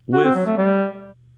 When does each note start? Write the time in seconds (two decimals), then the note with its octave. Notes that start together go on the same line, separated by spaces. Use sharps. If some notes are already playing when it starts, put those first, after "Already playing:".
0.13 F#4
0.24 C4
0.35 F#3
0.46 A3
0.57 G3